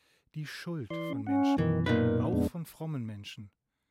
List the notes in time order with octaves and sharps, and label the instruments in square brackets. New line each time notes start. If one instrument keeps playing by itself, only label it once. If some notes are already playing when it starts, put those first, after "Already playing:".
[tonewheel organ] E3 D5 C6
[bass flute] C#4
[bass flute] C#4 [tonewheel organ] F#5
[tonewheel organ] F#2 B2 [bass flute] D#3 [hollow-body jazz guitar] E3
[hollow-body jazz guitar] A#2 D#4 B4 [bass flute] A#4
[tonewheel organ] F2 G#3 D4 [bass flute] B3